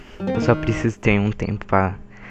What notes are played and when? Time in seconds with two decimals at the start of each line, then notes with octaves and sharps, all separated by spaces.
0.20 G3
0.27 C4
0.35 A#3
0.42 D#3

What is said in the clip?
eu só preciso ter um tempo pra